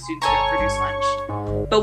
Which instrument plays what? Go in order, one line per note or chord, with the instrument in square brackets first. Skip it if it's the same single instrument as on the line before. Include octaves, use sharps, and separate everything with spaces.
[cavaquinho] A4 G#5 A#5 [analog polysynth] C#5 C#6
[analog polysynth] G#2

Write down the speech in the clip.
students have reduced lunch. But